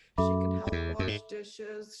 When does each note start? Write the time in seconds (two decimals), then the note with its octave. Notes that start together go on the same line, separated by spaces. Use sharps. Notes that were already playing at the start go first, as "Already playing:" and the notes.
0.18 F#2 A4 E5 B5 D6
0.67 F#2
0.72 E2
0.99 F#2
1.07 G#2